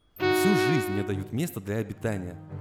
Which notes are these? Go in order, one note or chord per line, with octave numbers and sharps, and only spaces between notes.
D#4 F#4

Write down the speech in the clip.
Всю жизнь мне дают место для обитания.